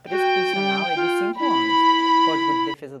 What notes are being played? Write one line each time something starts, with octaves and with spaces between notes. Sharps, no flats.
F#4 G5
G3
F4
E4 B5